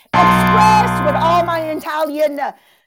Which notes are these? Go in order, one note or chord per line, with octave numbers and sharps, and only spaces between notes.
B1 A5 C6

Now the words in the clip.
express with all my Italian uh,